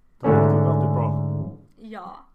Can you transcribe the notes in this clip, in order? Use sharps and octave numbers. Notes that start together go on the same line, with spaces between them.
G#2 D3 A3 C#4